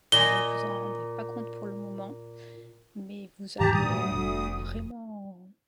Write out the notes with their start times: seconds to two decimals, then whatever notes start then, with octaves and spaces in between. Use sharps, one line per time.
0.12 A#2 D#5 G#5 G7
3.59 D#1 G#2 E3 G4 A5 A#5
3.74 D2 A#2 G3 D#6
4.09 F1